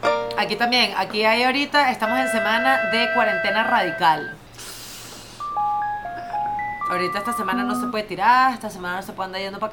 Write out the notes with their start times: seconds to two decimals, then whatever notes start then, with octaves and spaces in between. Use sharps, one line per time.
0.03 A#3 A#4 D5
2.04 E5 G6
5.40 D6
5.57 G#5
5.82 G#6
6.05 F5
6.33 G#5
6.59 B6
6.81 D6
6.99 B6
7.25 D6
7.52 B3
7.69 D#6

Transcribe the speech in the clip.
Aquí también, aquí hay ahorita, estamos en semana de cuarentena radical. Ahorita esta semana no se puede tirar, esta semana no se puede andar yendo para